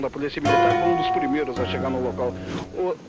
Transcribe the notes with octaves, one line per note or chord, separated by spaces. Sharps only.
F4 F#4 B4
F#4
F#2